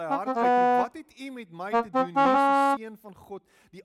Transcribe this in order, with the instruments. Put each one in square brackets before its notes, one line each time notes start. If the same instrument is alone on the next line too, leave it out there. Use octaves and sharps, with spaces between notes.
[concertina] C#4
C4
A#3
B3
A#3
C4
C#4
C4
C#4